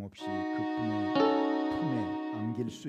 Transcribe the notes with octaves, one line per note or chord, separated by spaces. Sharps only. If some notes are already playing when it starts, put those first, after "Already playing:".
D#4 F#4
C#4 A4